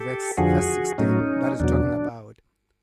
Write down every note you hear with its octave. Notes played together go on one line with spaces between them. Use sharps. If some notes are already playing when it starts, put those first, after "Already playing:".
Already playing: G4 A4
F2 D3 F3 F#4 G#4
A2 F#3 A3 C#4 D#4
E2 B2 F#3 D4